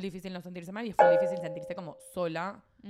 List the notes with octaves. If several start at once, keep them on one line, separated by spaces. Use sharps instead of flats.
C5 D#5 G#5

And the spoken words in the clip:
difícil no sentirse mal y es full difícil sentirse como sola